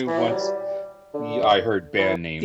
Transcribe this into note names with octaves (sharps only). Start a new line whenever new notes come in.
E3
F#3
G3
D3
E3